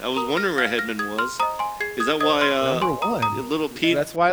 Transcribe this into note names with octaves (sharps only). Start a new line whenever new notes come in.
A#4 A#5 D#6
F6 A#6
F5 F6 A#6
F6 A#6
G#4 D#6 G#6
C6 F6
C5 D#5 A#5 D#6
G#5 C6
G#4 G#6 C7
D#6 G#6
C5 D#5 D#6 G#6
C6 F6
A#4
G#5 C6
D#5 A#5 D#6
A#5 D#6
A#4
D#5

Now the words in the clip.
I was wondering where Hedman was. Is that why uh, Number one. little Pete That's why